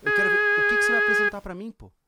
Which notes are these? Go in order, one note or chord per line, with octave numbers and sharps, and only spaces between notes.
G#4